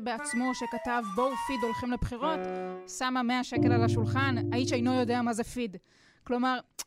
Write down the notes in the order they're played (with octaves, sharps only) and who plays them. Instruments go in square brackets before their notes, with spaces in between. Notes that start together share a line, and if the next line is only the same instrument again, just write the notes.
[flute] D4
B6
B5
A#5
E5
G#5
D6
C#6
A#5
B5
B5
[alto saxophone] F#3
[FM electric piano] G#2 B2 D4 F4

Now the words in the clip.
בעצמו שכתב בואו פיד הולכים לבחירות, שמה 100 שקל על השולחן, האיש אינו יודע מה זה פיד. כלומר,